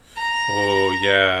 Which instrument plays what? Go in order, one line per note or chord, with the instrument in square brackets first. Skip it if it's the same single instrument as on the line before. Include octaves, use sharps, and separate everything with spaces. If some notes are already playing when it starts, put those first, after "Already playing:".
[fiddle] A#5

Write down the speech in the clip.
Oh yeah.